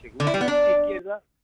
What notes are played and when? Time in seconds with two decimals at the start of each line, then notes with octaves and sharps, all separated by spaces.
0.20 D3
0.27 E4
0.34 G3
0.41 B3
0.48 D4